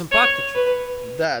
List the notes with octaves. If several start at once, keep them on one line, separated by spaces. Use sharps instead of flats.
C#5
B4